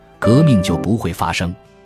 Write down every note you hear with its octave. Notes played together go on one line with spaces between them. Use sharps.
G2 D5
D#3 G3 C4